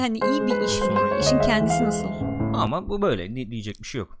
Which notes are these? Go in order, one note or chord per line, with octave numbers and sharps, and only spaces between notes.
G#3 C5
G#3
B4
G#3
G#3 C5
G#3 C5
C#5
D2
D#5
G#3 E5
E3
F5
G#3
G#3
A1
A2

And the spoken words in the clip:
hani iyi bir iş mi? geliyor. İşin kendisi nasıl? ama bu böyle ne diyecek bir şey yok.